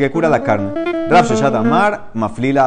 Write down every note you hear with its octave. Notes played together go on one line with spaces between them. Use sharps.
A3
A#3
C#4
D4
E4
F4
E4
A#3
A3
A3
A#3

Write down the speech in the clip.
que cura la carne. Rab Sheshat Amar, Maflila